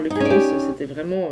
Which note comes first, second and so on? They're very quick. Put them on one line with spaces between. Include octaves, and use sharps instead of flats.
D#4 G#4 C#4 D5 G4